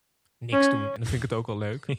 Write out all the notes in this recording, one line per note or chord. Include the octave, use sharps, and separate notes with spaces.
C#4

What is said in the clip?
niks doen. En dan vind ik het ook wel leuk.